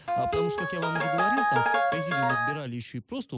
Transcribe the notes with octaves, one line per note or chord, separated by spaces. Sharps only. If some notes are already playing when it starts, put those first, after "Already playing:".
F4
G#4
C#5
A#4 D#5
G#5
C#5 F5
D#5 G#5
D#5 G#5
A#4 D#5
G#5
C#5 F5
C#5
C#5 F5
A#5
D#5 G#5